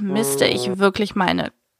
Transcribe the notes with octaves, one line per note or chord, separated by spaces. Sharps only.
C#3
B2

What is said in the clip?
misste ich wirklich meine